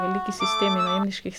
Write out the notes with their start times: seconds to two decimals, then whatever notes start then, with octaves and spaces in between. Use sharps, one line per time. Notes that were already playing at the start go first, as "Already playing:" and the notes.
Already playing: F#4
0.40 A3 A4 D6
0.78 E6
0.87 D6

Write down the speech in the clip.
veliki sistemi najemniških